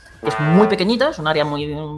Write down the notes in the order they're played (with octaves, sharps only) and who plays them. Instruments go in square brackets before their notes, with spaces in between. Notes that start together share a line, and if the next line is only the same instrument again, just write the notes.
[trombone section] A2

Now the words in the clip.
que es muy pequeñita, es un área muy,